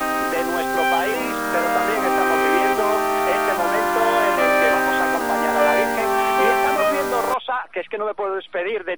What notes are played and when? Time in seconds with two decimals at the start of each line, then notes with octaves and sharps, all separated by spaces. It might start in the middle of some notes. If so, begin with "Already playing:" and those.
Already playing: C4 D#4 G4
0.33 C4 G4
0.74 G5
1.14 G3 A#3 D#4
1.55 F5
1.95 C4 D#4 G4
2.75 A3 D#4 G4
3.16 F5
3.56 G3 D4 F4
4.36 C4 D#4 G4 D5
5.17 A#3 D4 G4
5.58 D5
5.98 A3 C4 G4
6.38 C5
6.78 G3 D4 G4 D#5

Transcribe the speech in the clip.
de nuestro país, pero también estamos viviendo este momento en el que vamos a acompañar a la Virgen y estamos viendo, Rosa, que es que no me puedo despedir de